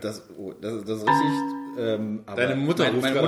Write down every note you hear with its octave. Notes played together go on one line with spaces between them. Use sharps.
D3 C#4 G#5 A#5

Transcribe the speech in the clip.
Das, oh, das, das ist richtig. Ähm, aber Deine Mutter meine, ruft meine gerade.